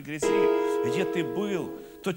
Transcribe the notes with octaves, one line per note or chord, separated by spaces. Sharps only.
E4 F4 G#4 A#4 E5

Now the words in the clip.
грязи, где ты был, то